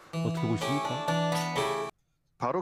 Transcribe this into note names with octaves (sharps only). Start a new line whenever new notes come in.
E3
B3
A3 C#4 E4 G4
D4
E3 D4
B3
C#3 A3 E4 G4